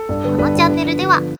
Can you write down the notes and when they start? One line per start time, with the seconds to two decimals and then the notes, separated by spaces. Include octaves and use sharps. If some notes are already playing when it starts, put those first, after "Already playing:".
Already playing: A4
0.09 G2
0.24 D3 G3 B3
0.38 G2 B4
0.55 D3 G3 B3
0.69 D3
0.84 F3 B3
0.99 D3
1.15 F3 B3